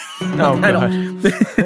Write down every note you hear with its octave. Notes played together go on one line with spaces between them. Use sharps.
F#3
D3
F3
F#3